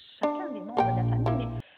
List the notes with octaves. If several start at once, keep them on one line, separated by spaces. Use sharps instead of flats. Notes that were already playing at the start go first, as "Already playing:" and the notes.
D4
A#1 A#3 A#4 G5
A#3 E4